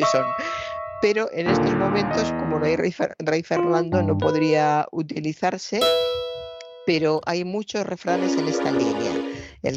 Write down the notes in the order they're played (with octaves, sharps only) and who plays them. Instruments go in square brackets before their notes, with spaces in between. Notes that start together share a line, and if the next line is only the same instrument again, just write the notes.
[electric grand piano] D#5 E5 C#6 E6
D#2 A#2 D3
E2 D#5
[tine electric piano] F4
G2
B4
[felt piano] B4 [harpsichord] E5
[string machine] C#4 F4 G#4 A#4 B4 D5